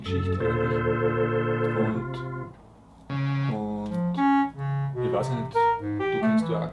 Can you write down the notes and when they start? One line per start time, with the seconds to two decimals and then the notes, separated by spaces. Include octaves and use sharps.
0.06 F#2 A4
0.40 A#2 D3 F4 A4 C5
1.94 C3 F4
3.10 C#3
3.88 F3
4.17 C#4
4.55 C#3
4.94 B2
5.18 C3
5.55 A#4
5.80 G#2
6.00 G4
6.22 A3
6.40 E3